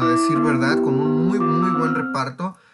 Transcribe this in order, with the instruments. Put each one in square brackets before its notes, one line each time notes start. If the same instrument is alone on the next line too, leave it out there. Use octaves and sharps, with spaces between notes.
[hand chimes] E4 D6
B3
G4
B3
F4 D6
E6
C4
F6